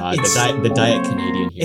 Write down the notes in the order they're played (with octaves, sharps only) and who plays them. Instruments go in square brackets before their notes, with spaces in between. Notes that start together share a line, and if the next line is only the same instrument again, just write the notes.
[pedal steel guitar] C#3 A4 C#6 [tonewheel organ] E6
[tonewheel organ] F#3 A#3 C4
[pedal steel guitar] C5 C#5
A#4 C6